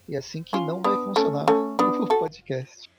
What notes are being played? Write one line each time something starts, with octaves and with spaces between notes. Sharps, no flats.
C#4 F4
B3 D4
A3 C#4
A3 C#4
B3 D4
F#4 A4